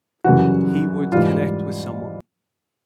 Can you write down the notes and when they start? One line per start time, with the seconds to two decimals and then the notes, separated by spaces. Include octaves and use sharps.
0.24 F#2 C#3 E3 G3 F#4
1.12 G#2 E3 G3 F4